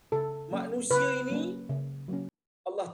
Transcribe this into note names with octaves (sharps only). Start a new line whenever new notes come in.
C#3 A4
F#3 A#3 C#4
C#3 B4
F#3 A#3 C#4
C#3
F#3 A#3 C#4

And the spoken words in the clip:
manusia ini Allah